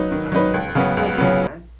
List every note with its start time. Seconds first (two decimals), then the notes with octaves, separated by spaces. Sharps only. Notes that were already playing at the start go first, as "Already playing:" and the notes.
Already playing: F#3 D#4 B4
0.12 D#3
0.32 F#3 D#4 B4
0.54 C#2
0.75 C#3 F#3 B3
0.97 C#2
1.18 C#3 F#3 B3